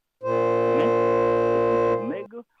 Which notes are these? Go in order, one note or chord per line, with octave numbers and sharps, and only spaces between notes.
A#2 C5